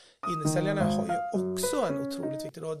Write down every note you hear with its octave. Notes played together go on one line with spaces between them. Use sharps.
D#6
D#3
G#1
F5
F#2
B4
C#4
D#4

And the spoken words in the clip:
innesäljarna har ju också en otroligt viktig roll.